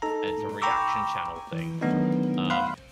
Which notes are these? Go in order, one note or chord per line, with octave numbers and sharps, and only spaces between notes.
D#4 A4 A#5
G5 A#5 B5 C#6 D6 E6
E3
D#3 F#3 A3 B3 D4 D#4
F5 F#5 B5 C6 F#6